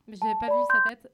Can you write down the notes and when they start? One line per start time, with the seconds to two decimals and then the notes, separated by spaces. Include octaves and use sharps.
0.22 A5
0.48 D5 B5
0.69 C6 G6